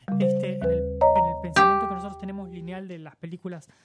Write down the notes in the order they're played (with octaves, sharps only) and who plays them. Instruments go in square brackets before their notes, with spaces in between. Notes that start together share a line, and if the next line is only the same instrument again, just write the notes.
[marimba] C#3 G3
C5
D#2 B4
C#5 D#5 A#5
A#5
[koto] G4